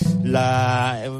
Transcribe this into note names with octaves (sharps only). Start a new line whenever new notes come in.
F3
A2 E3 F#3
A2
A2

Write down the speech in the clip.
la, eh,